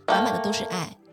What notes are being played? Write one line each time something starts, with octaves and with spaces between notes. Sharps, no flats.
A3 A#3 G5